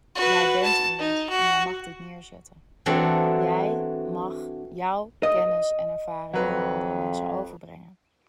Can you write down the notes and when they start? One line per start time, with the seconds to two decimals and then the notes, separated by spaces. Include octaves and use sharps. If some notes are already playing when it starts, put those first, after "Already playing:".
0.15 F#4 B4
0.62 A5
0.99 D#4
1.29 F#4
2.86 E3 F#3 A3 C4 D4 F#4
5.23 D#5 D#6
6.33 F2 F#3 B4